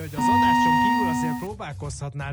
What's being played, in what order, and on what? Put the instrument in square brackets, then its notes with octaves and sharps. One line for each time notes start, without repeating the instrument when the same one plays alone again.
[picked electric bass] B3 [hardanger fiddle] A#5